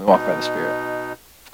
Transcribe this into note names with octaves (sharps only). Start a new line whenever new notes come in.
B2 D#4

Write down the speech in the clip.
we walk by the Spirit. Of